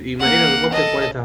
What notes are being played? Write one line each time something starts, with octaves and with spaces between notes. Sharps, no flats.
A#3 F#5
A4 D#5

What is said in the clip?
y Mariano, ¿vos qué, cuál estás